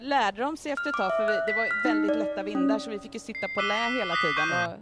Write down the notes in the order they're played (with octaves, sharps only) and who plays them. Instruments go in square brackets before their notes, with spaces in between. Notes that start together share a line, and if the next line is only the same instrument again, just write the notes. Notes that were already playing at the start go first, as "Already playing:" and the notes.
[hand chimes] F6
D6
E5
F#6
B6
F6
D#4
D5
C#4
[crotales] C7
D6 E6 F#6 B6 D#7 G7
B6
D#6 F#6 A#6 B6
C#6 G6 D#7